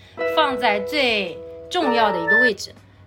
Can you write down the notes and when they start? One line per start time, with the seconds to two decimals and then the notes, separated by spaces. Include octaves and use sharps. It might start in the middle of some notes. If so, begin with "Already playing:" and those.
0.17 E4 B4 E5
1.82 A4 D5 A#5
2.28 A6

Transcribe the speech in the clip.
放在最重要的一个位置。